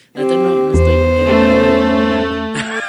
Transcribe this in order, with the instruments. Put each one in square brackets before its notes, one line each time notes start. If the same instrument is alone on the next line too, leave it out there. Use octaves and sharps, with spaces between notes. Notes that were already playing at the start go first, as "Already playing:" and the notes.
[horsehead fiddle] C4 [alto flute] G4
[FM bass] E2 [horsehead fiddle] B3 C5
[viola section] A3 [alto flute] C#4